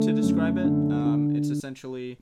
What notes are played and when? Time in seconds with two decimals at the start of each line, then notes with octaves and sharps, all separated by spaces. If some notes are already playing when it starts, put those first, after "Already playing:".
Already playing: D3 A3
0.23 F#2
0.64 D3
1.05 D3